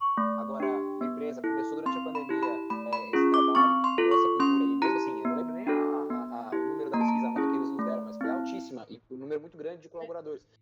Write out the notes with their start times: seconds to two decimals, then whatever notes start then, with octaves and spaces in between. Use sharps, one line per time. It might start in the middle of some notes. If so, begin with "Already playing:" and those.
Already playing: C#6
0.17 A3
0.60 D4 G4
1.01 B3
1.44 E4 A4
1.86 C4 C6
2.15 B5
2.29 E4 G4
2.43 B5
2.70 A3 B5
2.93 B5
3.13 C#4 F4 G#4
3.34 D6
3.55 C4 C#6
3.84 C6
3.98 F4 A4
4.11 C#6
4.40 C#4 C6
4.82 E4 G4 A#5
5.25 B3
5.67 D4 F#4 A4
6.10 B3
6.52 E4 G4
6.94 A#3 A#5
7.01 A5
7.08 A#5
7.36 C#4 E4 G#4
7.79 A3
8.21 C4 E4